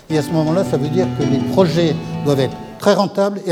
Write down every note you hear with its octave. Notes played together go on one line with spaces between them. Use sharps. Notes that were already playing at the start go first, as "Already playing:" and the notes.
B2 D4
B2
B2
B2
B2
B2
A2 E4
A2 G#4
E3 G#4
E3 F#4
A2
A2
A2
A2